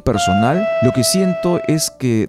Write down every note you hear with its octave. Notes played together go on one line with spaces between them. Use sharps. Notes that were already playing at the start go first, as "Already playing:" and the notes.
F5
E5
E5